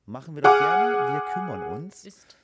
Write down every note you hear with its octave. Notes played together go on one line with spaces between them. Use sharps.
G#4 F#5 D6 F6